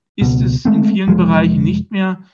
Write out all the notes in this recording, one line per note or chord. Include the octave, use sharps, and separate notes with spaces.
C#2 B2
G#3 A3 C4
F1 F3 G#3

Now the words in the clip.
ist es in vielen Bereichen nicht mehr.